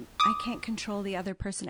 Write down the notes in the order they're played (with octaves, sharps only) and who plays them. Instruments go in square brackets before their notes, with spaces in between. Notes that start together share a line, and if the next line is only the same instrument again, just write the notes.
[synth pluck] D6 D#6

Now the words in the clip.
I can't control the other person.